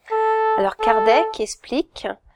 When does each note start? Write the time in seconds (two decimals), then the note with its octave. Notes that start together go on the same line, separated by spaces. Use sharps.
0.11 A4
0.80 A4